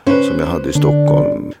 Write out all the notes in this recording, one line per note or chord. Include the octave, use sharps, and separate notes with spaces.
C#4 B4 C5
D3 D4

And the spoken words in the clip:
som jag hade i Stockholm.